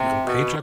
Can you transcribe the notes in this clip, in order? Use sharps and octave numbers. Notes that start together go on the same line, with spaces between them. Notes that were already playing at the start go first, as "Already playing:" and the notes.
Already playing: C3
B2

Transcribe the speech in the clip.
ihrem Pager